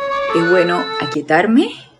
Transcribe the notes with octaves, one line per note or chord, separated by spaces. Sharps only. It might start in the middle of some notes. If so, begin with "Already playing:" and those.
Already playing: C#5
D6
A4 E6
F#6
E6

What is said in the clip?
Es bueno aquietarme,